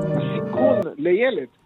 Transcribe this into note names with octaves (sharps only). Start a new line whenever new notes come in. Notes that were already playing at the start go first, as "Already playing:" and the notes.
Already playing: D#3 F#3 G3 D5
C3
A3
A#2 D#5
D5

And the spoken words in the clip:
הסיכון לילד